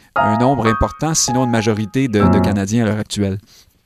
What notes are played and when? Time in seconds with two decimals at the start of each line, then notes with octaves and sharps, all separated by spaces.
0.16 E5 F5 G#5 A#5 D#6 F6
0.65 C#6 D#6 G6
1.28 G#5
2.20 F#2 A#2 C4 E6